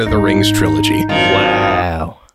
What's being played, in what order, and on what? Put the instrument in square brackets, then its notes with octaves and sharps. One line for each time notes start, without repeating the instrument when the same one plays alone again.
[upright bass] G#1 G#2 [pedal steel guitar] D#4
[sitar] D#3 [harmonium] F#3 C4 D4 [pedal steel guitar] F4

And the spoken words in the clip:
of the Rings trilogy. Wow.